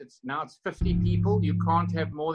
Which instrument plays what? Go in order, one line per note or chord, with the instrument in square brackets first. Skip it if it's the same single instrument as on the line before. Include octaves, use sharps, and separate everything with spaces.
[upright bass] G#2 F3